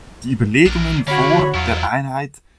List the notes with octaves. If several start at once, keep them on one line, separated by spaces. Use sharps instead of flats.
A#1 D4 A#4
D3 A#3 D4 F#4 C#5 B5
E2 F#3 E4 F4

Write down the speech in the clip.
Die Überlegungen vor der Einheit